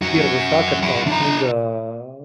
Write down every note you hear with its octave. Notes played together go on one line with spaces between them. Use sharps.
F#2 F#4
E4 F#5
D4 A#5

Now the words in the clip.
Первый шаг– это книга